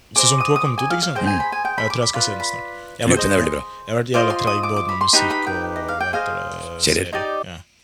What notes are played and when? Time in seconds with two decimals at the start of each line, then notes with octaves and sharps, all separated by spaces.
0.16 G#4 C5 D#5 D6
0.40 D#6
0.56 D#6
0.65 D6
0.78 G#5
0.90 F5
1.03 F5
1.15 G#4 C5 D#5 G5
1.27 G#5
1.40 B5
1.52 G#5
1.65 G5
1.78 B5
1.90 D6
2.02 B5
2.14 F4 B4 D5 B5
2.40 B5
3.14 G#4 C5 D#5
4.14 F4 C5 D#5 D6
4.30 C6
4.47 D#6
4.63 D6
4.76 D6
4.89 B5
5.01 C6
5.13 D#4 G4 B4 B5
5.30 B5
5.47 G5
5.76 D#5
5.88 F5
6.00 G5
6.13 G#4 C5 D#5 F5
7.13 D#4 G4 D5 D#5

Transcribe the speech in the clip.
sesong to har kommet ut, ikke sant? Jeg tror jeg skal se den snart. Jeg har vært- Mm. Er veldig bra. Jeg har vært jævla treig både med musikk og hva heter det, Serier. Ja.